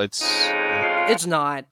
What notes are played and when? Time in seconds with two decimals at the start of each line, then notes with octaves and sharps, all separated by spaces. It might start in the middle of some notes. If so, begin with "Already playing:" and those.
0.21 F2 C#3 G#3 D#4
0.82 F4
0.97 F4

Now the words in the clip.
It's yeah. it's not.